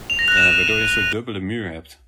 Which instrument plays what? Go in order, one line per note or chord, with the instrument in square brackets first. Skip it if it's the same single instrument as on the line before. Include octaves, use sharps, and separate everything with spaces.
[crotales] F7
A#6
F#6
E7
D#7